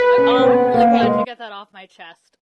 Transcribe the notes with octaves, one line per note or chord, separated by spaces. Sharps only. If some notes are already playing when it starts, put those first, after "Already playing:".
Already playing: B4
C#4
C4
B3
A#3
G#3